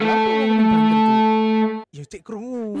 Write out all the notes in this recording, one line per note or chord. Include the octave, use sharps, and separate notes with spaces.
A3 A4